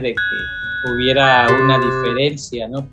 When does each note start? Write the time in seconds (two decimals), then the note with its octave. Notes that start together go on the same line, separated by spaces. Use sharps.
0.17 F#6 G#6
1.23 D6 A6
1.48 C3